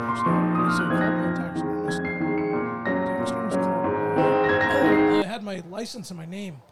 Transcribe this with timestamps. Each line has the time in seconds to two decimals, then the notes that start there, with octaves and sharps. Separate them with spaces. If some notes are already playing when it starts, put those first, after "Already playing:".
Already playing: A#2
0.09 C6
0.25 F3 C4 D#4 C#6
0.55 A#2 D#6
0.67 F6
0.79 F#6
0.90 F3 C4 D#4 G#6
1.01 A#6
1.23 F2
1.56 D#3 G#3
1.88 F2 G#6
2.05 C7
2.20 D#3 C7
2.26 G#3
2.38 C#7
2.53 A#2
2.86 F#3 C#4 A#6
3.19 A#2
3.51 F#3 C#4
3.84 G#2
4.16 D#3 G#3 C4 D#4
4.44 A#6
4.49 G#2 G#6
4.61 A#6
4.71 G#6
4.82 D#3 G#3 C4 D#4 A#6
4.92 C7